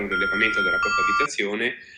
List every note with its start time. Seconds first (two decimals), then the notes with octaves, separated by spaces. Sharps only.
0.11 F6
0.34 F6
0.56 F6
0.83 D6
1.03 C#7